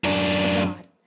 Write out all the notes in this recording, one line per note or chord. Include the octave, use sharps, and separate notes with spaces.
F#2 D4